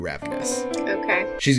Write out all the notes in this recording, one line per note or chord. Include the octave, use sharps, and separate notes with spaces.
D4
C4
B3
C4
E4
D4
A4
C5